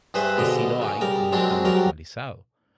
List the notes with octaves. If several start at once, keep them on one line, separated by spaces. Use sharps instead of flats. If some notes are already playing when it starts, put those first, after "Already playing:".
G2 G#4 B4 C5 E5 D#6
B2 D3 D#5
C#3
G3 A#4
F#3 G#3 C4 D4
F#3 G3 A#4